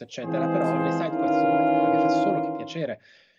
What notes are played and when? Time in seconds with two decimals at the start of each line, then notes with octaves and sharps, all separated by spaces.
0.23 E3 F3 G#3 C4 G#4 C5
1.06 D#3 E3 C#4 E4 F4 A#4